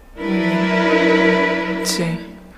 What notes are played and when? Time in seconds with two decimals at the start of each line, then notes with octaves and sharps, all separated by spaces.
0.17 F#3 D4 E4 A#4 B4